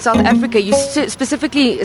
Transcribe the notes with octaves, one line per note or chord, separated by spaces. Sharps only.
F2 D#3 G#3 A#3
A#3
C#4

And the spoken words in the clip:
South Africa. You specifically